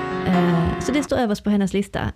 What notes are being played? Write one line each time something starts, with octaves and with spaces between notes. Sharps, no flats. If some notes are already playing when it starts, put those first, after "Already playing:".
Already playing: E2 C#3 F#4
F#3
E2 F4